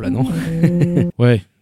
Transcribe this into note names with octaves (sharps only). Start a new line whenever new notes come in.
C4
C4
E3
E3
F3